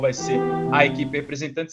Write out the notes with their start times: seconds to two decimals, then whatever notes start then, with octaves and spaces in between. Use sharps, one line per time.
0.18 E3 G4
0.33 B3
0.49 E3
0.66 C3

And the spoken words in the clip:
vai ser a equipe representante,